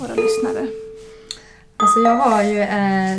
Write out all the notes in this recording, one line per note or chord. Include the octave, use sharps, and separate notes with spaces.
A4
D#6
F5
F5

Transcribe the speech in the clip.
våra lyssnare? Alltså jag har ju eh,